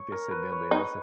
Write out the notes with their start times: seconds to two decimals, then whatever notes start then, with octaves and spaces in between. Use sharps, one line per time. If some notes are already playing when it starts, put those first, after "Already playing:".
Already playing: C#5
0.12 A#4
0.31 B4
0.52 C#5
0.71 D#4